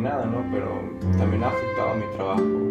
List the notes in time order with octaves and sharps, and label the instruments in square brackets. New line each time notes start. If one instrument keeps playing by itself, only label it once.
[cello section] C4
F#2
C5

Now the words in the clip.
nada, ¿no? Pero también ha afectado mi trabajo,